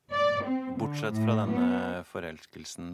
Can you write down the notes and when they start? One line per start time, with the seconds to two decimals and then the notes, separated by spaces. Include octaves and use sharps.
0.14 D5
0.46 C4
0.79 D3
1.12 A2
1.48 B3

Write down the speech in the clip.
Bortsett fra denne forelskelsen